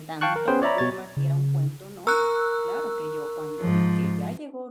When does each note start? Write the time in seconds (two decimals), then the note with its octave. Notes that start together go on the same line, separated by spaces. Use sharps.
0.21 F5 G5 A5 C#6 F#6
0.36 A#4
0.48 B3 C#4 G#4 B4 C5 G5
0.62 C#5 D5 E5 A#5 B5
0.78 B2 C#5 A6
1.17 C#3
2.07 A#4 C#6 E6 F#6
3.59 G#2 F3